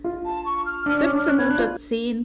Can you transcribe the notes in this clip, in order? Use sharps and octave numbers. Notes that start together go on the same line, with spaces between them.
F4
A5
C#6
F6
D4 F6
C#4 F6
D6
D4
F6
C#4 F#6
B3 G#6
D4 F#6
F4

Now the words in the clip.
1710